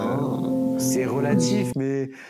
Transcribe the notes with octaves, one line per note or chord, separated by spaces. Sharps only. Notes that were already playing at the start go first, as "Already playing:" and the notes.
Already playing: F3 A3 C4
C3
F3
C4
A3
C3
G3
B2
B3
B2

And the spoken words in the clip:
Hein. Euh, c'est relatif, mais